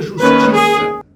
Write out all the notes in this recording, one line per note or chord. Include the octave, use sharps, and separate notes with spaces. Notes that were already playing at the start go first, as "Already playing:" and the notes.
D#3 A#3 C#4 B4
G#4